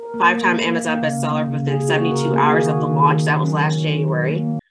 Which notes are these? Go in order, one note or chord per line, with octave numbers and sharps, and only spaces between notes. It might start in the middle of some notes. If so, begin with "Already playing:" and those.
Already playing: A#4
A#3
A#3
A#3
A#3
C#3
A#3
C#3
C#3 G#4
A#3 F#4
C#3 A#4
A#3 G#4
D#3 F#4
D#3
D#3
D#3
F#3 C#4
D#3
D#3
F#3
A#3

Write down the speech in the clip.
five-time Amazon bestseller within 72 hours of the launch. That was last January.